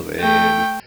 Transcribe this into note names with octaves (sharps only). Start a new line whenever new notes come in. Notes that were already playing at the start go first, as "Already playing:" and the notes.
A3 G5